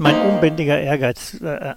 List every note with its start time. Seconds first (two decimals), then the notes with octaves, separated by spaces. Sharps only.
0.05 D#3 A#3 D#4 G4 C5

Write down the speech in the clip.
mein unbändiger Ehrgeiz äh,